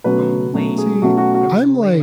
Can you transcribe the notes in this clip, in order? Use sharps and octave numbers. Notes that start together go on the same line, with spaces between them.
B2 F#3 A3 C#4 B4
B2 F#3 A3 C#4
G#4
B2 F#3 A3 C#4 F#4
F#4
F#4